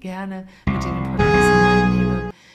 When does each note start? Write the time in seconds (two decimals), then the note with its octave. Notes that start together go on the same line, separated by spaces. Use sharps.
0.67 C2
1.19 D#1 F#2 C3 G#4
1.33 B1